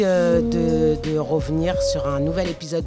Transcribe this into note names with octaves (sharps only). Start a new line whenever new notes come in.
A#3
C#5